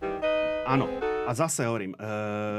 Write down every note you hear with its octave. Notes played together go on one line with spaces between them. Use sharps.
D#3 E3 G3
D#4 B4 D#5
G#3 B3 C4
D#4 F#4 A4